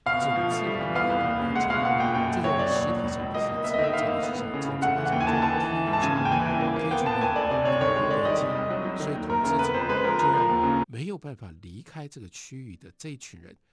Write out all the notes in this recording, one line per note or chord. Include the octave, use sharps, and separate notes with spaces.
B2 F5
B2
F3
A3
G3
E3
B3 F5
C2
D#2
C#3
G#3 F#5
B2 F5
A#2 F#5
A#2 G5
F#2 G5
A3
F#3 C#5
B2 D5
D#2
F#3
C#2
C#2
A#3 D#5
A#3
B3 E5
D#3 D#5
E5
A#3 F5
A2
B3
A2
C#3
C#3
A3 F#5
E3
F#5
D#2 G5
G#5
D#3 A5
E3 A5
E3
E3
G#2
A5
C#3 G#5
D#2
G5
E3 G#5
C2
A#3
A#3
B3 G5
B3 A5
D2 G#5
D2 D5
C3 D5
C3 C#5
D#3 C#5
G#3
D#3 D5
G3 D#5
C3
C2
F#3
F#3
D#3
D#2
A3 A#4
C#3 A#4
B3 B4
F2 C5
G#3 B4
F3 A#4
F3 A#4
F3
D#2
C#3